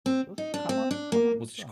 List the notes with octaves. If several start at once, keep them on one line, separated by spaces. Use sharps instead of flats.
C4
D#4
D4
C4
D4
A#3